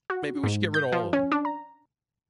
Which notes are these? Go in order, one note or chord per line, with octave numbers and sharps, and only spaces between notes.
F#4
G#2
G6
F3
C#4
D4
A#5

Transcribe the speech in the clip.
maybe we should get rid of all of them.